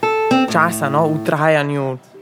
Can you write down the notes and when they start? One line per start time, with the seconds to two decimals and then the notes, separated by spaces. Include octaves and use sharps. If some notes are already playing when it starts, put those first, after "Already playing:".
0.03 A4
0.31 C4
0.48 A2